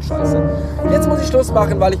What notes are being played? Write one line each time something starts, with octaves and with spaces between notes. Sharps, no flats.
D#4
F#2 D#3 D4
D4
A2 F3 D#4
F#2 D#3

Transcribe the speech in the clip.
scheiße. Jetzt muss ich Schluss machen, weil ich